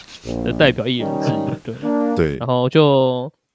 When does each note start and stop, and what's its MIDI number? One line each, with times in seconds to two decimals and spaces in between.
0.25 0.70 34
1.00 1.54 51
1.00 1.54 55
1.00 1.54 61
1.00 1.54 63
1.83 2.15 58
1.83 2.15 62